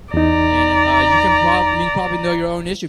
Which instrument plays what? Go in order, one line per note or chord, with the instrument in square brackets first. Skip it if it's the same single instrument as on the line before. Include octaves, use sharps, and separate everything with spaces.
[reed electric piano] E2 D#4 [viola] D5 A#5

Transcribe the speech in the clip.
And uh, you can prob- you probably know your own issue.